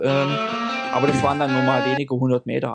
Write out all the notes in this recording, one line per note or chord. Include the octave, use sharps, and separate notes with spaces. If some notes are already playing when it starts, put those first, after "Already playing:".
F#3
A3
A#3
C4
C#4